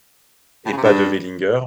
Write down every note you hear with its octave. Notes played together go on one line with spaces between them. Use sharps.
A2
C#3
C3
G2